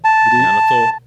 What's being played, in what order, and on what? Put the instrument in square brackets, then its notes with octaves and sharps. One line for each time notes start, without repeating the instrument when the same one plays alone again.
[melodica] A5